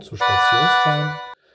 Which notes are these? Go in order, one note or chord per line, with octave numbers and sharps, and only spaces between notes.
B4 D5 F#5